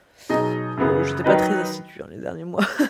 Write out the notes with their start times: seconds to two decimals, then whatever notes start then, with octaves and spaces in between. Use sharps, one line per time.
0.29 B2 F#3 D#4 G#4 D#5
0.77 F#2 C#3 B3 G#4
1.24 D#3 F#3 D#4 B4 D#5